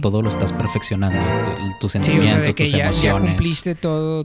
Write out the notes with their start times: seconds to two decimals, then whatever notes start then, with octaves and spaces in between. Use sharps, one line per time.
0.23 F2 D3 F3 A#3 C6
0.60 A#5
0.66 C6
1.10 A2 E3 G3 A#3 A#5
1.98 G2 D3 G3 C4
2.85 A1 G2 E3 D6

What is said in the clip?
todo lo estás perfeccionando. tus sentimientos, tus emociones. Ya cumpliste todo,